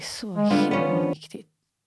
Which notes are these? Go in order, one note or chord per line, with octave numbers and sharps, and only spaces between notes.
G#3
D3 G3 B3 F4
G3 B3 C#4
F3